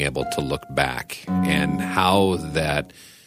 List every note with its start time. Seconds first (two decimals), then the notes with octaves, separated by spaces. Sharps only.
0.21 F5
1.27 F#2